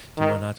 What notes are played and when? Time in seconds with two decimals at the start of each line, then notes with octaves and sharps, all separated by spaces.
0.18 D#3